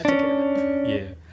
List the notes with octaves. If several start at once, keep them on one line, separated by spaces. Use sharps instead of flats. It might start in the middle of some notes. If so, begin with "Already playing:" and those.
C#4 D4